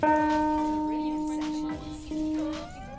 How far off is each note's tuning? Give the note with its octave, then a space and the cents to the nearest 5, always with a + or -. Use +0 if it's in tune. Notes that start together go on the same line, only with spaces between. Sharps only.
D#4 -30
D#4 -10